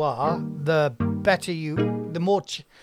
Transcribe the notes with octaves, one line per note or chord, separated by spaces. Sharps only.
G2 D#3 G3 A#3
G2 D#3 G3 A#3
A#2 G3 A#3 D#4 G#4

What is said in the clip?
are, the better you, the more, ch-